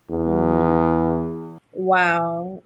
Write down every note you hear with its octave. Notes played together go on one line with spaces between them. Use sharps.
E2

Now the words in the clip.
Mm-hmm. Wow.